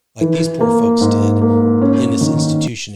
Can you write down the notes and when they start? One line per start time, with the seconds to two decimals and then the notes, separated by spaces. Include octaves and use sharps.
0.21 E3
0.61 A#3
1.01 G#2
1.41 A#3
1.82 C#4
2.21 D#3